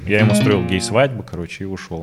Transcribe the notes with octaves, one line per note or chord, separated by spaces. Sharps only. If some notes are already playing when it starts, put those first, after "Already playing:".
A#2
G#3
C3
A#2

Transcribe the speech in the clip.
Я ему строил гей-свадьбу, короче, и ушел.